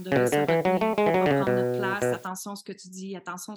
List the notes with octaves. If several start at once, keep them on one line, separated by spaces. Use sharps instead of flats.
C#3
B2
D3
E3
F#3
A3
G#3
E3
F#3
D3
C#3
B2
B2